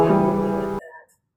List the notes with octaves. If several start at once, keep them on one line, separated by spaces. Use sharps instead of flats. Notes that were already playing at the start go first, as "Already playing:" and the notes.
Already playing: E3 G#4
G3